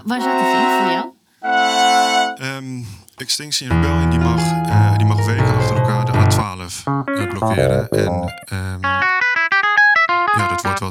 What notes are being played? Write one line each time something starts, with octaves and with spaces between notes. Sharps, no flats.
C4 F#4 E5 A#5
A3 C4 E4 E5 F#5
E2
F4
G#4
G#2
A#4
B1
C5
B2
G1
C#3
C#4
F4
A2
C2
G#1
F2
F5
C#4
F#4
B4
E4
G4
G#4
G#5
E5
F4
G#4
F4
G3